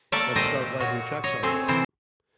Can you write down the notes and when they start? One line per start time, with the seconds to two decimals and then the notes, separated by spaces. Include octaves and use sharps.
0.12 A3 A#3 A4 D5 E5
0.36 A#2 G4 C5 D#5
0.80 A#2 F#4 C#5
1.24 C#5 D#5
1.43 A3 C4 G#4
1.68 C3 E3 C5